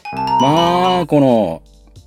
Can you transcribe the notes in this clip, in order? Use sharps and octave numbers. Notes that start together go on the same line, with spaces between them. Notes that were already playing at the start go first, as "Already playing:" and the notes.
G#5
C2 A5
A#5
B5
C2 B5
C6
B5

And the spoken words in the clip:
まあ、この、